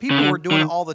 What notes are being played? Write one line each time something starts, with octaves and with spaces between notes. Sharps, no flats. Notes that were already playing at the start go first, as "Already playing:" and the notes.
C#3
D3
D#3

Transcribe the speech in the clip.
People were doing it all the